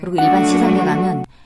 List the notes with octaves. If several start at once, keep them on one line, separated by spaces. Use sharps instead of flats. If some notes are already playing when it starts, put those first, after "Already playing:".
F#3 A3 D4 F#4 F#5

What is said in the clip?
그리고 일반 시장에 가면